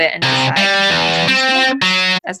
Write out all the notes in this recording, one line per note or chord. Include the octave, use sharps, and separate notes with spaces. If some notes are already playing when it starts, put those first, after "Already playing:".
C2
G3
E2
C4
F#3